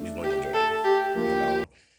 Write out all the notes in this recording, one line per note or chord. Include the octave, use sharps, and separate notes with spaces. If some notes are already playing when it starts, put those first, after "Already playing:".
Already playing: A3 D4
G4
A4
G4
F3 A#3 D4 F4 G4